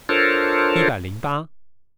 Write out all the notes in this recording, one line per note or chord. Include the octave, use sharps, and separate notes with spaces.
D4 F4 A4 A#4 C5 C#5